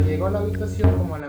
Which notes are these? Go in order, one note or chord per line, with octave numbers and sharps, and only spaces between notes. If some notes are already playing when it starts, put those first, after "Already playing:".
Already playing: F#2
F#2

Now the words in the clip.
llego a la habitación, como a la